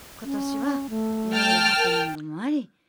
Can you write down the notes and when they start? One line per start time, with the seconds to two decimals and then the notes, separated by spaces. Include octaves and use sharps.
0.24 C#4
0.90 A3
1.32 G5 A5 F6
1.78 A#4